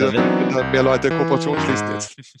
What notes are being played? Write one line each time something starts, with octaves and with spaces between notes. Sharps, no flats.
E3 F#3 B3 C4 D4 D#4
C2 G6
E3
F#2 D#3
G#2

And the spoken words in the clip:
Wenn, wenn, wenn, da mehr Leute Kooperationen schließen jetzt.